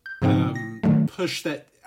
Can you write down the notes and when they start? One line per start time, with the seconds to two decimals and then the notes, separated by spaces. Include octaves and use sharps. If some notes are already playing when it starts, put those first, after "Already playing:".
0.06 G6
0.22 G#2 C#3 F3 C4 D#4 G5
0.55 A#6
0.83 D3 D#3 F#3 A3